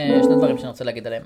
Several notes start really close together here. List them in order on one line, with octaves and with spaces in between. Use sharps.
C#4 A#3 B4 C4 A4